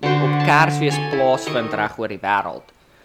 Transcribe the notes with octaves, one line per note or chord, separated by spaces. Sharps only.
D3 F#4 C5 G5
A5
A4 C#5 G#5
E4
D#3 D#5 C#6